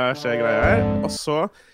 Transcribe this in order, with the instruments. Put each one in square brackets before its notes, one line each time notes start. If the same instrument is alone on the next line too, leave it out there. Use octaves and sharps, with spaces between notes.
[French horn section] D3
[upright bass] F2 G#2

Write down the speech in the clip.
skjer greia her? Og så